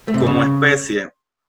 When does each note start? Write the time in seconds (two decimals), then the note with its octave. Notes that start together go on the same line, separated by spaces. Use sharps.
0.08 A3
0.14 C3
0.20 G2
0.26 C#3